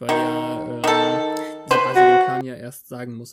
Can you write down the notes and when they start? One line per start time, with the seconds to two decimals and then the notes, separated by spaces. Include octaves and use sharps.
0.09 D#3
0.84 D#3 A4
1.71 B4 C5
1.95 F#4